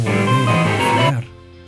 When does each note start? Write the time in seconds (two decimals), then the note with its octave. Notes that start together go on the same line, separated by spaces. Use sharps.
0.06 D3 G3 D4 G4
0.27 C5
0.47 E3 F#4 G#4 D#5
0.65 A3 G4 A4
0.79 C4 F4 F#4 B4 C#5 A#5
0.96 C5 D5 E5 B5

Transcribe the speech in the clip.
volver a confiar.